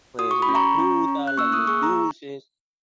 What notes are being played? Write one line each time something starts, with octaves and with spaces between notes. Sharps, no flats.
F#4 D#6
C#6
B5
C#4
A#5 C#6
C#4
C#4
F#6
A#3 C#6 E6
D#6 F#6
G#4 C#6 E6
A#5 C#6